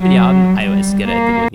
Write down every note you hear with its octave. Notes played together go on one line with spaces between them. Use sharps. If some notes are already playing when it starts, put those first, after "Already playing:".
Already playing: F#3
G3
A#3